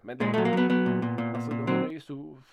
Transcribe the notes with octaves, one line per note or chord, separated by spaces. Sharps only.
A#2 G#3
F#3 A3
A#3
F#3 B3
F#3 B3
A#2
A#2
A#2
A#2
A#2
F#3 C4